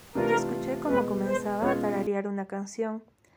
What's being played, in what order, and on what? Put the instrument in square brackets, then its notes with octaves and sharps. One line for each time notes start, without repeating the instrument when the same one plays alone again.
[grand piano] C3 E3 A3 D4 F4 [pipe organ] A#4
[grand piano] B2 G#3 B3 [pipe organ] B4
[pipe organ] C5
[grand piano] B2 G#3 C#4 F4 [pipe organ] C#5